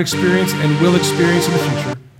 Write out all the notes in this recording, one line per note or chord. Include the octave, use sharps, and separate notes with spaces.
G2 D3 A#4
A#4
G4
F4
G2 D3 D4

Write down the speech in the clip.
experienced and will experience in the future